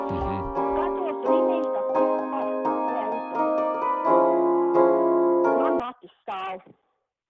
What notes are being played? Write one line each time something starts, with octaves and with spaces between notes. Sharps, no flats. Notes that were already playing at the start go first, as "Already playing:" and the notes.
Already playing: G3 A#3 C#4 D5
G5
G3 A#3 C#4
G#3 C4 D#4
G5
G#3 C4 D#4 G#5
G#5
G#5
A#3 D#4 G#5
A5
G#5
A#3 D#4 D#5
D5
A#4
B4
F3 G#3 C#4 E4
F3 G#3 C#4 E4
A3 C#4 F4 A#4